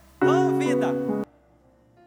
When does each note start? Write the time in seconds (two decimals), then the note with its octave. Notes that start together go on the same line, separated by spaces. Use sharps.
0.21 C#3 F#4
0.66 B3
1.08 G#3